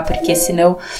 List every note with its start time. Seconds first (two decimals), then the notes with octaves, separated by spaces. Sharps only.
0.05 D#5
0.10 F#5
0.16 D#5
0.21 E4
0.27 C5